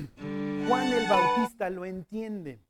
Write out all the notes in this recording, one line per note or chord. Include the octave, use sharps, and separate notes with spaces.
D3 G3
F#5 A5
B4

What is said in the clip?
Juan el Bautista lo entiende.